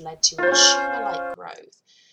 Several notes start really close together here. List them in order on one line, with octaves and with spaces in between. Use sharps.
F4 C5 C#5 C#4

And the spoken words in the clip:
led to a tumor like growth